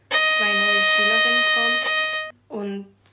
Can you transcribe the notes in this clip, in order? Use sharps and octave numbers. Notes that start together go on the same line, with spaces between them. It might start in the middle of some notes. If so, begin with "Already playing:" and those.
D#5
D#5